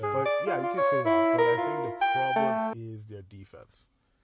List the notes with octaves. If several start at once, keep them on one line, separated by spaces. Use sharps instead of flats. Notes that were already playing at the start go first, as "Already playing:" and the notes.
G#4
D5
F4
F4
C#5
E4
A#4
F4
G5
A3